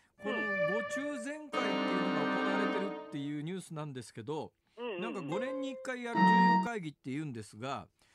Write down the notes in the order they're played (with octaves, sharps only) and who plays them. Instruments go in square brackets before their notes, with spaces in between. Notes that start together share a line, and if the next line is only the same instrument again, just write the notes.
[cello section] D5
[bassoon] D3 [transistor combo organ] G3 C4 D4 [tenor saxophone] D#4
[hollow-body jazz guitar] C5
[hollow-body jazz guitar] F#3 A3 E4 [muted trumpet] A#5